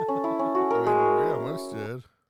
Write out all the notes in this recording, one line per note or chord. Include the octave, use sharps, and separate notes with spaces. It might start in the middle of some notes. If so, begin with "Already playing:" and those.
Already playing: A4
C#4
E4
C#4
F#4
A#4
G#3